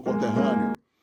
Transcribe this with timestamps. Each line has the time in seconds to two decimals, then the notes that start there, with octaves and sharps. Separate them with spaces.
0.06 G#3 A#3
0.36 G#3 A#3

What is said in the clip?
conterrâneo.